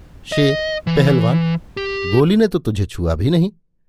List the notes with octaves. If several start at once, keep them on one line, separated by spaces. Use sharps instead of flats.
D#5
E3
G4